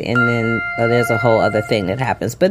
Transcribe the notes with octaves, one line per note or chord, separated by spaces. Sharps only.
F5 F6